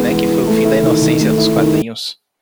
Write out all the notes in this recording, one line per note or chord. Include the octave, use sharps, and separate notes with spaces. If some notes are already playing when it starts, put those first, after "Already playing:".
Already playing: E3 G#3 B3
E3
E3
A3
E4
D#3
D#3
A3
E4
D#3